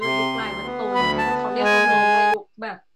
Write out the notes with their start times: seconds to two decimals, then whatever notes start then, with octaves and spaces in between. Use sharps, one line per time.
0.01 C3 C6
0.33 D2
0.64 B3
0.95 D2 B5
1.18 A5
1.26 B3
1.57 G#3
1.65 G#5
1.88 G#3